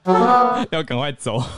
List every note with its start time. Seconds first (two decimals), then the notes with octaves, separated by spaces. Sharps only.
0.07 F#3
0.13 A4
0.19 A#3
0.26 B3